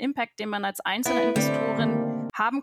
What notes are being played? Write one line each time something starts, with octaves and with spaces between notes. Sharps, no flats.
B3 E4 B4
D3 G3 A3 C4
D#3 A#3